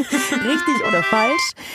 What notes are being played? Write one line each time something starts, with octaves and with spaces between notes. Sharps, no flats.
G4
D4
F4
C6
E5
G4
D6
C6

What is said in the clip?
Richtig oder falsch?